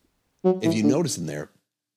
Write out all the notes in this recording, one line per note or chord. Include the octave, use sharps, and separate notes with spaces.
F#3
E3
D3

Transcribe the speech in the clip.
If you notice in there,